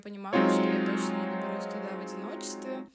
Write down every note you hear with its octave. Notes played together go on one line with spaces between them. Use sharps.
F#3 G#3 C4 D#4 F4 C#5